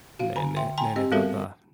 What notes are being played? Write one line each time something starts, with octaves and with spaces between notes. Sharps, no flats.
F#4 F5
D3 G#5 A#5
E5 G5 C6
G5 G#5 A#5 C6
C4 G4 D#5
G3 B3 F#4 A4 A#4 E5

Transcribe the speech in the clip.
niin, niin, niin, niin tota,